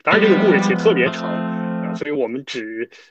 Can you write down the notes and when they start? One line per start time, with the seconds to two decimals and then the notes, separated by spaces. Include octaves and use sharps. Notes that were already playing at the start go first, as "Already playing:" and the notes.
0.12 F3 G3 G#3 B3
1.06 F3 A3 C4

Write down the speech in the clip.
当然，这个故事其实特别长啊，所以我们只